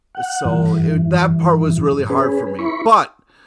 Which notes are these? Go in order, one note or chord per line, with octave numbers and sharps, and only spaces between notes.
F#5
G2 E3
C#4 G#4 B4
E4 B5 C#6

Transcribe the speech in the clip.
so it, that part was really hard for me, but